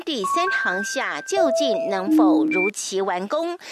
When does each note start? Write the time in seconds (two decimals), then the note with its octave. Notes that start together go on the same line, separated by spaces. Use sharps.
0.24 C#6
0.47 G6
1.37 E5
2.07 D#4
2.51 D7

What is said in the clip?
第三航厦究竟能否如期完工？